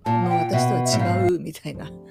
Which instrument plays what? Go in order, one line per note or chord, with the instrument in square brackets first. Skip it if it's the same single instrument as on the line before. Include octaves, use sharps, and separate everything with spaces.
[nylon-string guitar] A#2 [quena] A5
[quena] F#5
G5
[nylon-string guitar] B2 [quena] E5
[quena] E5
[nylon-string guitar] A2
[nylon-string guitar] G#2 [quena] F5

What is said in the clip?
の私とは違うみたいな